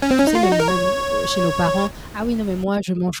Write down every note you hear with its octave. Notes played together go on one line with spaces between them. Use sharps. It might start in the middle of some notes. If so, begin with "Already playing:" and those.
C#4
C4
C#4
D#4
F4
F#4
D#4
A#4
C#5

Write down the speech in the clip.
tu sais, même, même euh, chez nos parents, ah oui, non mais moi je mange